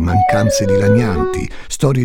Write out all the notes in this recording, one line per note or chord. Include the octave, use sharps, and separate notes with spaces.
F#5
D5
C#5
B4
B4
A4
F#4